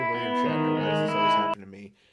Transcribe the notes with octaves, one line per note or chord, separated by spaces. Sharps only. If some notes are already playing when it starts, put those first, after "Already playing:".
Already playing: E4
B3
D#3
G#3
E4